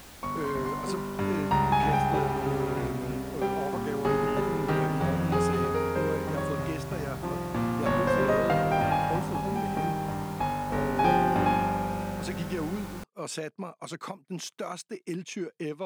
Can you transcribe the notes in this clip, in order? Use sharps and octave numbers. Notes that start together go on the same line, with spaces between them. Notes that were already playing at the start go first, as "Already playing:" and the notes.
G1 C#6
C6
G1
C6
G3
G2
C#2 A#5
G#5
C#2
G5
G3
C#3
C2
C2
G3 G5
A#2
G1 G#4
G3
D#3 G4
F2
F2 G#4
G#4
F2
A#4
G3 C5
D#3
C#5
C2
C2
F3
A#2
G1 C#5
C5
G3
D#5
D#3 F5
G5
G2
G#5
G#1
G#5
G3
G5
D#3 G5
G2
G1 G#5
G1
G#5
F3 G5
G2
G#5